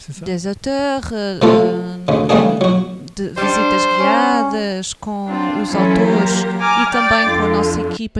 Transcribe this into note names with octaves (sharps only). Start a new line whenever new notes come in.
C3 A3 A#3 F4 A4
D2 C#3
C#3 G3 A3 A#3 D4 G#4
F#3 F#4
G3 D4 C5
C#4
C4 D4 F4
E3 F#3 C#4 E4 F4 A4
F#3 A#3 F4 G4 A#4
G#5 A#5 D6 F6
D5 G5 D6 A6
F2 D3 F4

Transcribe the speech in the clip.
c'est ça? Des auteurs, uh, de visitas guiadas com os autores e também com a nossa equipa